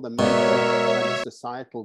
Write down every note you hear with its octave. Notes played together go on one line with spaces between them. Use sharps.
B2 G#3 A#4 C#5 D5 E5